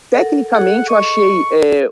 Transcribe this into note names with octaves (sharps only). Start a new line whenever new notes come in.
A4 A#4 F#5
G#4 A4 F#5
D#5 C#6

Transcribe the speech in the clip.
Tecnicamente, eu achei é,